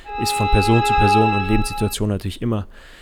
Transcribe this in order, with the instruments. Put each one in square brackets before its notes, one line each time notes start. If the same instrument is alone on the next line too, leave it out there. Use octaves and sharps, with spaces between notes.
[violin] G#4 E6